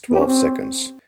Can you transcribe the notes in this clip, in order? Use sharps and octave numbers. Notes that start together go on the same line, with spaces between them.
B3
G4
C#4
C4